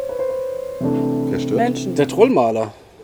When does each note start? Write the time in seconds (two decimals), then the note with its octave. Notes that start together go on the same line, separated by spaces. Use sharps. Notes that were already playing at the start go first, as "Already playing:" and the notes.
Already playing: C5 C#5
0.09 B4
0.19 C5
0.29 B4
0.81 C3 E3 A3 D4